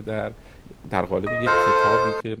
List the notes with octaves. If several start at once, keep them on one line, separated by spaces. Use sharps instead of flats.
D#5
F4 A4 C5